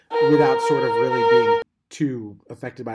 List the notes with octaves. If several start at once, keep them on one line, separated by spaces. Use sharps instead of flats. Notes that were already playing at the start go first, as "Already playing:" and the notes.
A#4
A#4
A#4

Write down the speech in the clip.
without sort of really being too affected by.